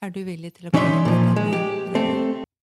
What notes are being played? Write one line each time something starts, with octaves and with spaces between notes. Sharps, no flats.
E3 C#4 D#4 D5 E5 C6
A#2 F3
G#3
G4
A3 C4